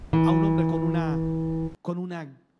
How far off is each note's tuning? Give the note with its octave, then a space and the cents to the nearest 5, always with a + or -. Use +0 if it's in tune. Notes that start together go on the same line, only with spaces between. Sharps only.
E3 -30